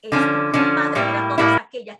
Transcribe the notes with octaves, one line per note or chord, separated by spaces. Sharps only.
D3 F3 C#4
D3 F3 C#4
A2 G3 A#3 E4
A2 G3 A#3 E4